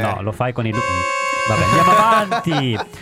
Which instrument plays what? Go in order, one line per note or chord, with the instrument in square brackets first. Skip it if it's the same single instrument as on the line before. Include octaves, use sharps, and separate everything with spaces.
[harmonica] C5 C#5
[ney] C#6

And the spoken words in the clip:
No, lo fai con il. Vabbè, andiamo avanti.